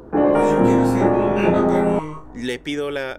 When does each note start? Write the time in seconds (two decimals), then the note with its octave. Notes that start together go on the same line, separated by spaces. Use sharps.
0.13 D2 D3 G#3 D4
0.24 C5
0.35 A#4 D5
0.57 C2 A#2 G#3 C4
1.00 D2 D3 G#3 D4
1.43 F2 C3 F3 G#3 G#4